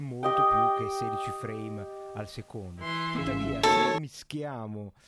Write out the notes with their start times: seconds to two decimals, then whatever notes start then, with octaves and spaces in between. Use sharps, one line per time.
0.23 G4 D#5 G5
2.80 E3 C6
3.18 G#1 C#3 E5
3.63 A#3 D#4 F#4 A4 C#5